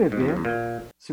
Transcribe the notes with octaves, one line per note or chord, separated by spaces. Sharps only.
G#2
E2
F#2
E2
A#2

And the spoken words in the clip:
evento, se